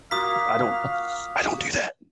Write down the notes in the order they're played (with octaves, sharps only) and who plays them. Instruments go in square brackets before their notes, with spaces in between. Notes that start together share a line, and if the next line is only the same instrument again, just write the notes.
[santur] A#3 F4 F#4 [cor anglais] F5 [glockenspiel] D#6 B6